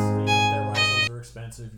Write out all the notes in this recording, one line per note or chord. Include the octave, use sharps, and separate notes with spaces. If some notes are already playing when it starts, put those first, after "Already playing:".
Already playing: G#2 G#3 C4 G#4
G#5
D#5